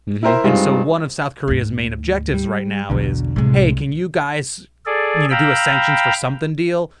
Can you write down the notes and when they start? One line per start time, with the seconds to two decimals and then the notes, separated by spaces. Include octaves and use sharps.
0.23 E4 A#4 C5 E5
0.44 G2 G3 G#3 C4 D#4 F4
1.48 D2 G#2
2.34 G3
2.90 B1 E2 B2 D3 F#3
3.36 C2 A2 C3 G#3
4.86 G#4 A4 D5
5.31 F5 G5 A#5 B5 E6